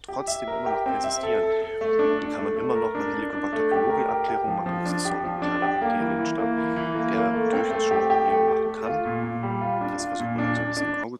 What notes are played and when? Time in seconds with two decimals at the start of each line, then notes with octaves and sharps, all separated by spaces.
0.08 G4
0.27 E5
0.48 A#4
0.66 G4
0.86 C4
1.04 E5
1.23 A4
1.43 A4
1.62 A4
1.81 A3
1.99 D4
2.19 D4
2.38 A3
2.56 A3
2.75 A#4
2.95 D4
3.14 D4
3.33 D4
3.53 A3
3.71 G4
3.90 A#4
4.09 G4
4.28 G4
4.48 F3
4.66 F3
4.86 D4
5.05 G4
5.24 F3
5.42 D4
5.62 G4
5.81 A#3
6.00 E3
6.19 E3
6.38 A#3
6.57 E3
6.76 E3
6.95 A#3
7.14 A#3
7.34 A3
7.53 C4
7.71 A3
7.91 G4
8.10 G4
8.28 A3
8.48 G4
8.66 A3
8.86 F4
9.05 A#2
9.24 A#2
9.43 G3
9.61 F4
9.81 D4
9.99 F4
10.20 A#2
10.39 D4
10.56 D4
10.77 D4